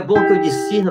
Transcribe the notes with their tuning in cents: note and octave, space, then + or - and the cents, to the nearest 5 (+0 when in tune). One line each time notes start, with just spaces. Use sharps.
E4 -25 G4 +15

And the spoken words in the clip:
bom que eu discirna